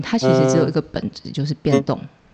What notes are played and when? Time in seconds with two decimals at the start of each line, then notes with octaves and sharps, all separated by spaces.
0.23 C3
1.72 C#3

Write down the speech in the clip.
它其实只有一个本质，就是变动。